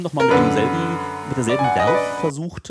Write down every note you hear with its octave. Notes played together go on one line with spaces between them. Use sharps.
A#4
F#2 D3 B4
D5
G#5
F#5
D#5
B4
D5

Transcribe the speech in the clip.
nochmal mit demselben, mit derselben Werf versucht,